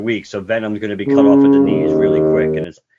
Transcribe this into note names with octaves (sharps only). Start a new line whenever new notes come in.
C#3
D#2